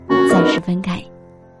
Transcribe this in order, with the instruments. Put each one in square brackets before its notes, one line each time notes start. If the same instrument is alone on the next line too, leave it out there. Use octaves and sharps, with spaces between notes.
[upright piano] A#3 C#4 [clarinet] F#4
[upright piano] B3 D#4 [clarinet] A#4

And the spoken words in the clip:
暂时分开。